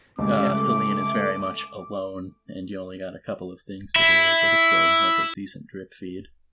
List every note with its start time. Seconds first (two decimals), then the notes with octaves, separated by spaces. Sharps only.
0.19 C#2 G3 A3 D6
3.96 E4